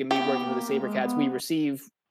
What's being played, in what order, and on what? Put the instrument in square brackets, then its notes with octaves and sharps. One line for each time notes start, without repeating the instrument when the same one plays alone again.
[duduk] B3 [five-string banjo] G4
[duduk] A#3
A#3
G#3
B3